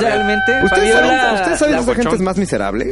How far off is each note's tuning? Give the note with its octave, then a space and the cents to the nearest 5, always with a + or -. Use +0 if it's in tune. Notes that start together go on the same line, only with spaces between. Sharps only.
G5 -35